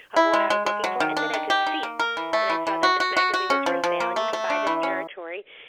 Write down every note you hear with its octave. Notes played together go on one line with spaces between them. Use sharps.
E4
G#3
G#3
G#3
F#3
D#3
D4
D#3
G4
D#4
A#3
A#4
E3
A3
E3
E3
F#4
F#4
F#4
F#4
C#4
F3
F3
A#3
A3
A3
D4
E3
C#4